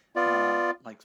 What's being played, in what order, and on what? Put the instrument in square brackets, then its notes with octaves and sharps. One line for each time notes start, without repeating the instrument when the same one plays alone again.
[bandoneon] B3 F4 D5